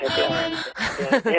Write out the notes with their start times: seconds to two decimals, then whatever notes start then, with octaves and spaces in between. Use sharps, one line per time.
0.10 E4
0.31 E4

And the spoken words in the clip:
Efectivamente.